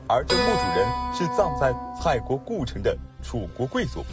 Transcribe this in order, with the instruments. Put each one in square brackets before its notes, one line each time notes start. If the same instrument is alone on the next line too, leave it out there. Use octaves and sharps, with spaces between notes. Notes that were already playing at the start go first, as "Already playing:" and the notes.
[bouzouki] B3 [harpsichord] B4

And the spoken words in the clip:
而这墓主人是葬在蔡国故城的楚国贵族。